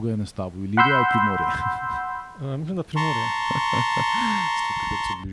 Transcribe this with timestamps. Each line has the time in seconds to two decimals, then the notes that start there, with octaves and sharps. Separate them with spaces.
0.77 F#5 B5 C6 E6 G6
2.96 A5 A#5 C6 C#6